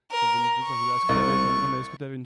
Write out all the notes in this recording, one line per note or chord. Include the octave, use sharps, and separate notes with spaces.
A#4
C#6
C2